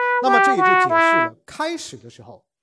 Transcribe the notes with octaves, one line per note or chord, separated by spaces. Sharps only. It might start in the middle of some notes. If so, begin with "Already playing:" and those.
Already playing: B4
G4
F#4
E4